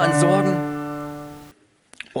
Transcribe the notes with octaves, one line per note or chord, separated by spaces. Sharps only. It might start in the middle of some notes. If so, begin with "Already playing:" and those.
Already playing: D3 D4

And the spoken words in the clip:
an Sorgen. Bei